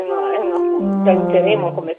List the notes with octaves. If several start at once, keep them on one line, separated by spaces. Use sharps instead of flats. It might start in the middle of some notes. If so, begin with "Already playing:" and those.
G4
F4
G3
F3
D3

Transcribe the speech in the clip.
uno, è uno, valuteremo come